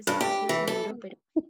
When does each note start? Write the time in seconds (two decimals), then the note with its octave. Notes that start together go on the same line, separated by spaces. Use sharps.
0.07 G2
0.21 G4
0.49 E3
0.68 A4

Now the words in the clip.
espacio seguro, pero